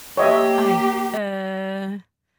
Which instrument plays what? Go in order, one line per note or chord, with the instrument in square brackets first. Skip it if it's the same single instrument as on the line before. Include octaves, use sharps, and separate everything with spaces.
[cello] A#3 G4 [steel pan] C#5 D#5 E5